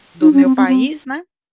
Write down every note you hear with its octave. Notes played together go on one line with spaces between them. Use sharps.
D#4
C#4
C4
C4
C4